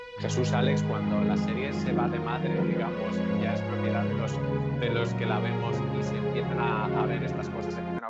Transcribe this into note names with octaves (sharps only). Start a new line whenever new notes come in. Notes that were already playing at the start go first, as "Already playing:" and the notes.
Already playing: B4
G#2 D#3 G#3
F2 D#3 G#3 G#4
F2 D#3 F#3 F4
A#4
F2 F3 G#3 B4
C#5
G#2 F3 G#3
B4
D#2 C#3 G#3
A#2 F#3 A#4
G#4
F2 C#3 F3 G#3
D#2 C#3 F3 G#3 F#4
F4
F2 F3 G#3
F4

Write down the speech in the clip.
Jesús Alex, cuando la serie se va de madre, digamos, y ya es propiedad de los, de los que la vemos y se empiezan a, ver estas cosas, se empiezan a